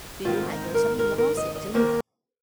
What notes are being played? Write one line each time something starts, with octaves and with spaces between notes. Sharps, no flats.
G#2 D#3 C4 F4
D#4
A#4
A#4
A#4
D#5
D#5
D#2 D#3 A#3 C5